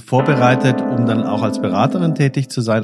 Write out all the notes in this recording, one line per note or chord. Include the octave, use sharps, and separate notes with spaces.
G#3 A3 B3 C4 D4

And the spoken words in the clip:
vorbereitet, um dann auch als Beraterin tätig zu sein?